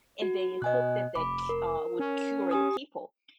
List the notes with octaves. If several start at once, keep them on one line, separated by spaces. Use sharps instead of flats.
F#4
B2 D#5 G#5 F#6
F1 B5 D6
A#4
C#4
G4 G#5 D#6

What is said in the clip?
and they hoped that that uh, would cure the people,